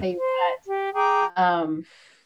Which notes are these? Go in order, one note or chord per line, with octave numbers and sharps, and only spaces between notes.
C5
G4
G#4 G5 A#5 D6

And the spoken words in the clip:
tell you what, um,